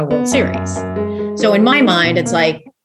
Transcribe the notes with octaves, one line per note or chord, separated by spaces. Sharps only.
B3
F#2
F#2
F#2
G#3
G#3
F3
G#3
D#4
B2
A#3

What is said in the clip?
a world series so in my mind it's like